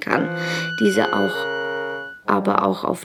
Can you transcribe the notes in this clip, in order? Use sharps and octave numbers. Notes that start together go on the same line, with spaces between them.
E3 F3 F#6
F3 G#4
C#3 A#4
G#2 G3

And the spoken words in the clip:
kann, diese auch aber auch auf